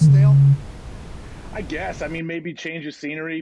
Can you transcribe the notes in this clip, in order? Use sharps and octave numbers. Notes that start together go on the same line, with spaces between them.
D#3
C#3